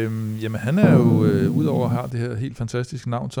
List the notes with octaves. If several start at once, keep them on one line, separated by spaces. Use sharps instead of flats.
A2 D3 E3 F3 A#3 B3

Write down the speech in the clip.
Øhm, jamen han er jo, øh, udover at have det her helt fantastiske navn, så